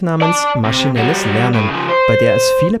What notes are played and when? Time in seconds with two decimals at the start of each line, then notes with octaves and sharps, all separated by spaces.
0.21 D5 A5
0.65 C3
0.97 G3 F#4
1.54 A2
1.69 C#3 F3
1.89 C5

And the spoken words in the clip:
namens maschinelles Lernen, bei der es viele